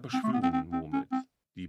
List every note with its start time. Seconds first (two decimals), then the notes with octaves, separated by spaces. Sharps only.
0.13 C4
0.23 A3
0.33 B3
0.43 C4
0.53 C4
0.72 C4
0.93 C#4
1.12 C4